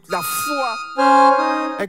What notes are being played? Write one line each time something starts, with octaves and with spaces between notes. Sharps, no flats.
D#6 F6
C#4 C5 G#5 F6
D#4 D#6